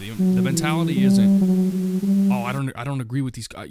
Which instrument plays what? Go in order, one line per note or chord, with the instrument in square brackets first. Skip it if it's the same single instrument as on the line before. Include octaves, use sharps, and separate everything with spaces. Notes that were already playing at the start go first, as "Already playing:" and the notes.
[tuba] F#3
E3
G3
F#3
F#3
G3